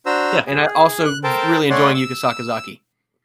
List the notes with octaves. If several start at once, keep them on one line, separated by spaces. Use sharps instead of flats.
D4 F#4 C5 A#5 E6
G#4
F#6
A4 A#4 C5 G5 A5
A3 C#4 C#5 D5 F#5 C6
E6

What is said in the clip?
Yeah. And I also really enjoying Yuka Sakazaki.